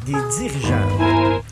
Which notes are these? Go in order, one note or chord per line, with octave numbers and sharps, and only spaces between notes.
G#4
G1 D#2 B4
E4 A#4 C5 G#5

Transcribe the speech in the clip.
Des dirigeables.